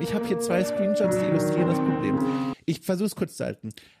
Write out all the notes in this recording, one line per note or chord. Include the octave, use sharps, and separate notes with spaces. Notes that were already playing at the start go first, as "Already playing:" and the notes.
Already playing: A#3
A#3
D4
D4
F#3
D#3
C4
C4
C#3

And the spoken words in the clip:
Ich habe hier zwei Screenshots, die illustrieren das Problem. Ich versuche es kurz zu halten.